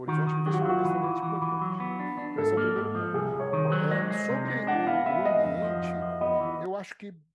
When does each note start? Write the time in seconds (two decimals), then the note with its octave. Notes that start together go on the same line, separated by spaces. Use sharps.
0.08 D#3 F#4
0.27 D#3
0.46 F#3 G4
0.54 F#4
0.61 F4
0.65 F#3 F#4
0.85 E3
1.04 E3
1.23 E3
1.42 E3
1.62 F#3
1.80 B3
2.00 D4
2.18 D4
2.38 G#2 A4
2.57 A#3
2.76 G#2
2.95 F3
3.14 C2 G#4
3.34 C2
3.40 C#5
3.53 D#3
3.65 C5
3.72 F#3
3.91 G#3 D5
4.10 G#3
4.30 C3
4.48 G#3
4.67 D4 F#5
4.87 B3 F5
5.06 B3 E5
5.25 G#3 D#5
5.44 F2
5.63 F3
5.83 F2
6.02 F3
6.21 B3 D#5
6.40 E3